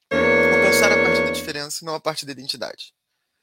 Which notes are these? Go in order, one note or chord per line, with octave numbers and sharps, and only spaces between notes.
E2 A#3 D4 C#5